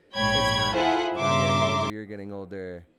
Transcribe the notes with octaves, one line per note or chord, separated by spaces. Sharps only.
A#1 G#2 C#5 G5 B5 G#6
E4 F4 G#4 A4 C5 F#5
G2 C#3 E5 A#5 C6 D6